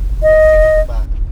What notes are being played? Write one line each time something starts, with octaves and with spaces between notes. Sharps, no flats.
D#5